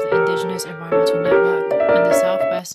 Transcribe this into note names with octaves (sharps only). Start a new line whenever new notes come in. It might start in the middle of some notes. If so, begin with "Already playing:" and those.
Already playing: A4 C#5
G4 A#4
A4 C#5
C#5
G4 A#4
D5
E5
A#4 D5
C#5 E5
E5